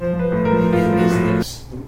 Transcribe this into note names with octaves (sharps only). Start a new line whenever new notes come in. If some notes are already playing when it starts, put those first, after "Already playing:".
Already playing: F3 C5
F3
B4
A2
A#4
F3
A2 F4
F3
F#4
A2